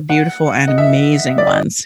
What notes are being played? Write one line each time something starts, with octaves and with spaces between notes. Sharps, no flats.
F#5
D#5
E5
D5
D#5